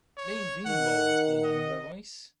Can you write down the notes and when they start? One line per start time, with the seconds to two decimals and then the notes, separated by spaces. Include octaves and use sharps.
0.17 C#5
0.65 D#3 F#5
1.44 D#5